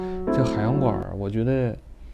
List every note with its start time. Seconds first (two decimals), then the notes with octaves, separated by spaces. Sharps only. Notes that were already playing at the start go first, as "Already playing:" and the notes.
Already playing: F#3
0.27 A3 C4 E4
0.72 F#3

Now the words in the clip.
这海洋馆，我觉得，